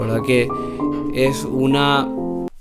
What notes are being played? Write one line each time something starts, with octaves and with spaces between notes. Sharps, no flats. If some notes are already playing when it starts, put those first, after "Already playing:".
Already playing: E2 C6
C#3
C#6
E2
D6
E2
D3 C6
D3
A3 B5
D3
A3 A#5
C4
F3